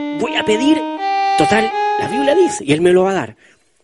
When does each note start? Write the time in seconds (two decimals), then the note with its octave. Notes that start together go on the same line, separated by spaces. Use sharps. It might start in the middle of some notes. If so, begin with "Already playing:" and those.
Already playing: D4
0.25 D#4
0.99 G4
1.73 G#4
2.10 G#4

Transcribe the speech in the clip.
Voy a pedir. Total, la Biblia dice, y Él me lo va a dar.